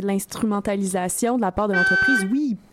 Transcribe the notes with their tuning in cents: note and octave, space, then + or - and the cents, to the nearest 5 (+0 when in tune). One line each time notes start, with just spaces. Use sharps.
G4 -35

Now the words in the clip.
de l'instrumentalisation de la part de l'entreprise. Oui,